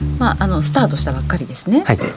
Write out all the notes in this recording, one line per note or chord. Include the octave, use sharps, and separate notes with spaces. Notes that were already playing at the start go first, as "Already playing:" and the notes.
D2 D4
D2
D2
D3
D3
D2
D2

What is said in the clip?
まあ、あのスタートしたばっかりですね、はい、